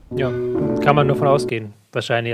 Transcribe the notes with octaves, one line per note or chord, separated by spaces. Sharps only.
B2
A3 D4 F4
B2